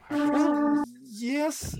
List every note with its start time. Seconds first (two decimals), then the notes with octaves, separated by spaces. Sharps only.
0.11 D4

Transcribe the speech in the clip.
hackers. Well, yes,